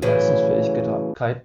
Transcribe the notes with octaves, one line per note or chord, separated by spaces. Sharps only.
A2 C#3 E3 F#3